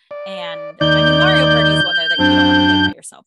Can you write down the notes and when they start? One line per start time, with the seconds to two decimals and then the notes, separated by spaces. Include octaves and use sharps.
0.11 D5
0.81 D#2 D#3 D#4 D5 G6
2.19 F#2 C4 D4